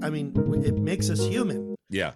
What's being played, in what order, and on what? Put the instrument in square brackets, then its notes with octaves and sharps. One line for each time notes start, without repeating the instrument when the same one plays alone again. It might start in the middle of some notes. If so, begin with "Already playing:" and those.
Already playing: [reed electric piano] F#3 A#3 C#4
[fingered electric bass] G#2 C#3 [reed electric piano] G#3 D#4 A#4
[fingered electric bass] A#2 D#3
G#2 C#3
F#2 A#2
G#2
G#2
[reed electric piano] G#3 F#4 A#4